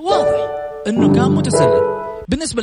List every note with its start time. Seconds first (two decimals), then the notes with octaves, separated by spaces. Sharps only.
0.09 A4 D5 F#5
0.96 G2 D3 F3 G3
1.52 G#4 A4 B4 E5